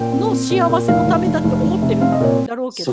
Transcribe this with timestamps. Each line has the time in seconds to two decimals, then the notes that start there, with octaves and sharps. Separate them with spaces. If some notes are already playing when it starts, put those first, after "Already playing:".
Already playing: A#2 G5
0.12 C4
0.31 C4
0.50 A#2
0.69 A#2
0.88 F1 F5
1.07 F1
1.26 F1
1.44 F1
1.63 F1
1.82 C3
2.01 C4 F5
2.12 D#5
2.20 A#2 C#5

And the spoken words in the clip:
の幸せのためだって思ってるんだろうけど。